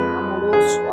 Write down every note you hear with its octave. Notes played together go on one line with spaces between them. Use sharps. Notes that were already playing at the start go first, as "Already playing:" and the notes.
Already playing: F2 F3 G#3 B4
G#4